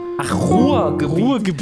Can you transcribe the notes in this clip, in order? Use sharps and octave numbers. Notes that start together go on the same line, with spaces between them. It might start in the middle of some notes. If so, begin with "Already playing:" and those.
Already playing: F4
F#2 F3 D#4
F4
F#4
D#4
F4
F#2 D#3